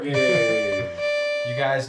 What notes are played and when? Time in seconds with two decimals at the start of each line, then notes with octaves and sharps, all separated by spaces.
0.14 D5
1.00 D5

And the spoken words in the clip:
game. You guys